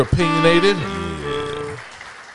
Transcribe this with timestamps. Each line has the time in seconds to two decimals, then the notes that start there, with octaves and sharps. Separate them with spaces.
0.20 D4
0.80 G3
1.22 D3